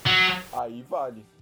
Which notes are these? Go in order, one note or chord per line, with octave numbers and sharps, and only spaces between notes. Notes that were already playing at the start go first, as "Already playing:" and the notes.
F#3